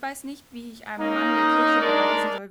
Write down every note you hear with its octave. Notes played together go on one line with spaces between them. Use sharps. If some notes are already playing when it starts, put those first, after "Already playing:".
A#3 C#4 D#4
G#3 D4 D#4 A#4 D5